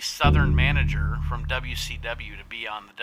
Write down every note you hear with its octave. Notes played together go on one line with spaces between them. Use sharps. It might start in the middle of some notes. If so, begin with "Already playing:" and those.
D#1 D2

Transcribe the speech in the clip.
Southern manager from WCW to be on the